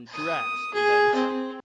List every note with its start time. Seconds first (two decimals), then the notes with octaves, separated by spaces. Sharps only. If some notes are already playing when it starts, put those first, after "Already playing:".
0.14 D#6
0.74 G#4
1.15 C4